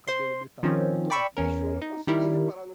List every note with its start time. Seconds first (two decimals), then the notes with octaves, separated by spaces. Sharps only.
0.08 C5 C6
0.63 D#3 F3 C4 C#4
1.10 D5 G5 B5 C#6 E6
1.37 E2 C#4 A#4
1.82 D#4
2.07 D#3 G3 E4 A#4